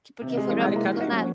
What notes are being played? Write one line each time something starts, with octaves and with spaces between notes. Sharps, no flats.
C3
G#3
E3
C3
A#3
F#4
C#4